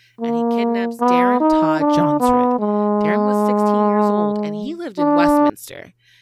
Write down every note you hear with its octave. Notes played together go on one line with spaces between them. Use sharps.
A#3
B3
D#4
D4
B3
G#3
D4